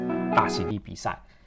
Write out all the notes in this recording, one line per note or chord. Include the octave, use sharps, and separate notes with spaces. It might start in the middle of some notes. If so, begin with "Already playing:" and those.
Already playing: B2 F#3 B3
E4
G#4
B2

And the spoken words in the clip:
大喜力比赛，